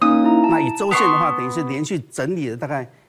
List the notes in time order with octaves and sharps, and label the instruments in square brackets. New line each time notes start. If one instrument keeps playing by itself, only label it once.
[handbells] A#3 C#4 D#4 [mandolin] D#6
[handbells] E4 A#5
A5
[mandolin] B3 C6 C#6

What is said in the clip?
嗯。那以周线的话，等于是连续整理了大概